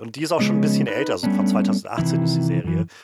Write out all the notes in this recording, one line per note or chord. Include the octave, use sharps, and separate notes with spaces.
C#3 F3 G#3 B3 C#4 D#5
D#4 B4
G3 A3 B3 C#4 D4
C3 D#3 E3 E4
F#2 E3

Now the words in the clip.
Und die ist auch schon ein bisschen älter. Also von 2018 ist die Serie.